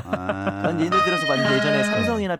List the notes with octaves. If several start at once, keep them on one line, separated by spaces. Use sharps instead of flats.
D#5 D#6
G#3 F6